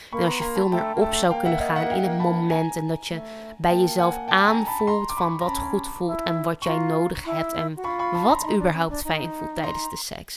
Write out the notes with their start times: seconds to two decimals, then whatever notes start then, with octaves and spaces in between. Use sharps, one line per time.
0.12 A#3 B5 C#6
0.26 B3 A#5 C6
0.40 A#3 A#5 C6
0.56 A5 B5
0.71 A3 G5 A5
0.95 A#3
1.01 A3 G5 A5
1.30 A#3 F5 G5
1.45 E5 F#5
1.60 D#5 F5
1.75 E5 F#5
1.91 F5 G5
2.19 A5 B5
2.50 G#5 A#5
3.10 A3
3.68 A#3 G5 A5
3.98 F#5 G#5
4.28 G5 A5
4.47 G#5 A#5
4.67 A5 B5
4.79 B5
4.87 A#5 C6
5.09 D6
5.17 B5 C#6
5.41 A#5
5.47 C#4 A5 B5
6.06 E4
6.62 C#6
6.65 F4 A#5 C6
7.25 E4
7.77 F#4
7.84 F4 B5 C#6
7.99 B5 C#6
8.15 A5 B5
8.29 A#5 C6
8.44 D#4
8.59 D4
8.74 C#4
8.89 D4
9.04 D#4
9.63 A#5 C6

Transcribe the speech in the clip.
En als je veel meer op zou kunnen gaan in het moment. En dat je bij jezelf aanvoelt van wat goed voelt en wat jij nodig hebt. En wat überhaupt fijn voelt tijdens de seks.